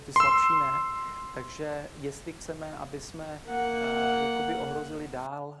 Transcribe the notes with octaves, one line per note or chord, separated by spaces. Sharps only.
C6 E6
A#3 F#5